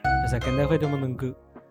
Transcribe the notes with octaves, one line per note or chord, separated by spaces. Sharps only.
C2 F#5
C5 D#5
F4